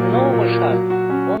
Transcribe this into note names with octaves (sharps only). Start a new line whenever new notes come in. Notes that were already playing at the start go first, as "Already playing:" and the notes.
Already playing: A#2 F#3 A#3
A#2
A#2
A#3
F#3
F#4
C#4